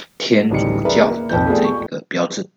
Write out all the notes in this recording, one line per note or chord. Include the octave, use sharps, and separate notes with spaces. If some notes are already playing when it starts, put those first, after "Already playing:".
D1 A1 C#3 G3 D#4 C#7
G#4 A#4 B4 D5 E5
A#3
B1 F2 B4 G6
A3 B3 F4 G4 G#4 D5
C#6